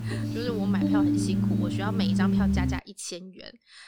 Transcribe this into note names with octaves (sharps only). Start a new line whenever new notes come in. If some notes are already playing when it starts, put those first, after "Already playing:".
Already playing: A2
D4
A2
G3
A2
D4
A2
G3
A2
D4
A2
G3
A2
G3
D2
C3